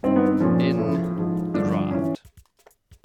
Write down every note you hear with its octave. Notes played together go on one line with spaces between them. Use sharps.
G2 D#3 C4
B3
A#2 F3 C#4
A2 F3
G#2 F3
G2 D3 F3 D4
E3 C#4